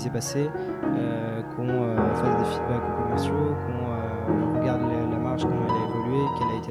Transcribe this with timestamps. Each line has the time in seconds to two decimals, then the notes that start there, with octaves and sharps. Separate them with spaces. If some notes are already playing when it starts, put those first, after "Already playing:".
Already playing: C#2 C#3 E3
0.25 C#5
0.40 A#4
0.54 F#4
0.68 E4
0.83 C#2 C#3 E3 D#4
1.68 F#4
1.97 E1 E2 B2 G#3
2.25 G#4
2.83 G#4
2.97 G#4
3.12 F#1 F#2 C#3 G#4
3.26 A#4
3.97 C#5
4.26 E1 E2 D#3 G#3
4.55 D#5
4.69 F#5
4.83 A#5
5.41 E1 E2 B2 F#3
5.69 B5
6.27 A#5
6.41 B5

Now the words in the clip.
s'est passé euh, qu'on euh, fasse des feedbacks aux commerciaux, qu'on euh, regarde la marge, comment elle a évolué, quelle a été